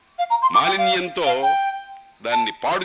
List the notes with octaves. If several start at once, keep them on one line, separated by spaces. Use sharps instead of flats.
F5
A#5
C6
D6
G5
F5
F5
G5
A5